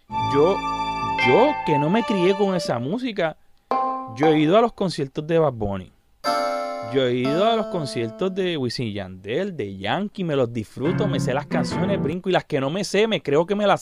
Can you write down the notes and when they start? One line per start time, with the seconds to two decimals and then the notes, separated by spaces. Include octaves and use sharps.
0.10 A1 A5 D6
1.19 C5 G5
1.97 D5
3.71 C4
4.23 G5
6.24 C4 D4 F4 A4 C5 D5
7.25 A3
10.85 C2 G#2 C#3 F3 C5
11.51 F3 F#3 B3 B4
11.71 F2 A#2 E3 G3 A4 C6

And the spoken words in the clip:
yo, yo que no me crié con esa música, yo he ido a los conciertos de Bad Bunny. Yo he ido a los conciertos de Wisin Yandel, de Yankee, me los disfruto, me sé las canciones, brinco y las que no me sé, me creo que me las